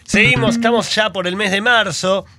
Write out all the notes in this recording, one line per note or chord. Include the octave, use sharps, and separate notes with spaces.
G#3
C#3
C3
A#3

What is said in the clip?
Seguimos, estamos ya por el mes de marzo.